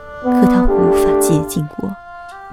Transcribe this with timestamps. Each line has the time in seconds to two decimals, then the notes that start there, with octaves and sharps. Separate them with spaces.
0.23 B3
0.67 A3 D4 G4